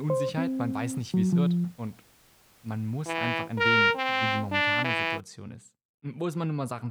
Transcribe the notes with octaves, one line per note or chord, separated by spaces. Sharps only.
C5
C4
F#3
F3
E3
A#4
C4
D4
E3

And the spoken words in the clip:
Unsicherheit, man weiß nicht, wie es wird und man muss einfach an dem, wie die momentane Situation ist, muss man nur mal Sachen